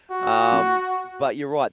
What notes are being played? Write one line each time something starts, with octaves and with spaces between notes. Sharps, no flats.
F#4